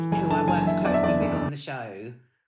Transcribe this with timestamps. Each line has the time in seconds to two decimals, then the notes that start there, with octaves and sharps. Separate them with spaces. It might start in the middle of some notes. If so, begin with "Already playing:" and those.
Already playing: E3
0.12 F#1 G#5
0.30 D3 A5
0.48 F#1 G#5
0.66 F#1 E5
0.85 E2 D5
0.94 E5
1.03 E2 D5
1.21 F#1